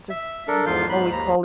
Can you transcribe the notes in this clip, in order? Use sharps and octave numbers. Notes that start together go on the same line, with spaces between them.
E5
D4 A4 A#4
E2 G#2 F3 F4 F5 G6
G#2 B5
D#2 A#5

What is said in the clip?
just how we call